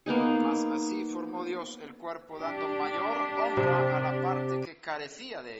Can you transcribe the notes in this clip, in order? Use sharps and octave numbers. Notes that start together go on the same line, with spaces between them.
A#3 B3 D#4 G#4
D4 G4
C3